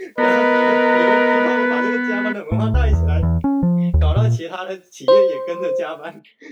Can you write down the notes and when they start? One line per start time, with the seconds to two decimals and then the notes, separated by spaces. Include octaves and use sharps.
0.18 B3 A#4 B4 D#5
2.52 A2
2.74 C#2
2.93 E2
3.23 E2
3.44 C#4
3.63 F3
3.94 D#2
4.16 A#2
5.08 C5